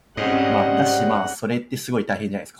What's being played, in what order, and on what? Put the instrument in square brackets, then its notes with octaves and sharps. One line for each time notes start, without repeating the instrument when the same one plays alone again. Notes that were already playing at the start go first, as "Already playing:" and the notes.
[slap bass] G#2 [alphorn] G3 [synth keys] C4 C#4 D#5 [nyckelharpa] F#5